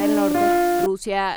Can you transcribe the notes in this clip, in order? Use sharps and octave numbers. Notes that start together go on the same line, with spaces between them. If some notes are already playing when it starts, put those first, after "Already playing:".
Already playing: D4
F4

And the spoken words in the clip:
del Norte, Rusia,